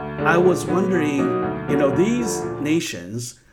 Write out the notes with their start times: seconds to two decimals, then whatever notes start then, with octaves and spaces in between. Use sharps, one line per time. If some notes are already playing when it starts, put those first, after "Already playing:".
Already playing: D2
0.18 D3 G#3 D4
0.43 A#2
0.68 F#3 B3
0.94 B2
1.18 F#3 A#3 D#4 F#4
1.43 D2
1.68 D3 F#3 A#3
1.93 D2
2.18 D3 F3
2.42 A#2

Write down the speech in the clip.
I was wondering, you know, these nations,